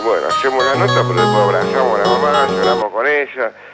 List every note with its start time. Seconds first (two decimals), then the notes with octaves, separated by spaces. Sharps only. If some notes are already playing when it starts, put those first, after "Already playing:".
Already playing: D#4
0.30 D#4 D#5
0.60 C#5
0.74 B2
0.88 C#5
1.17 G#3 G#4
1.62 F#2
2.05 F#2 F#4
2.34 G#4
2.49 F#2
2.63 F#4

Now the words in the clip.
Bueno, hacemos la nota, pero después abrazamos a la mamá, lloramos con ella,